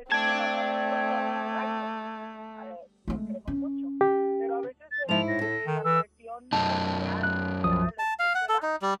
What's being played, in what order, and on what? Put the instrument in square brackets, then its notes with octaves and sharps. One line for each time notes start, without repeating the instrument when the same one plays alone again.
[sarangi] A3 [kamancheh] C4 [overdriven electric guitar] D5 A5 [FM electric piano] G#6
[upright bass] G#3 A3
C#4
[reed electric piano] G4
[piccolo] A6
[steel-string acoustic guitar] G#2 E4 [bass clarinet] F3 [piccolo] F7
[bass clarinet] A2 [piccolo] A#6
[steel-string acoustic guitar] A4
[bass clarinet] D#3
[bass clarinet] E3 [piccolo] E6
[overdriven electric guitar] F#2 D#4 [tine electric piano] A5
[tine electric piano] F#6
B1 F3 D#6
[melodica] A5
F5
F#5
A4
D#4
G3